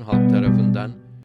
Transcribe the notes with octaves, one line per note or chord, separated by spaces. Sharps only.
B2 G3 B3
B2 G3